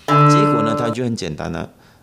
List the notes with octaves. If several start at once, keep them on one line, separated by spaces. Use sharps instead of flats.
D3